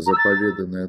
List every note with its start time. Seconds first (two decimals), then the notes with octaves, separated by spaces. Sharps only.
0.06 A#5
0.12 E6
0.18 A6